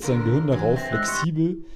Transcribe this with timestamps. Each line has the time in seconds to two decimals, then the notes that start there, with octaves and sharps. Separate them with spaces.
0.02 F2 D3 A#4
0.52 E3 F#3
0.76 C4 E5 A#6
0.92 G#3 E6 F#6 A#6
1.08 G3 C6 C#6 C#7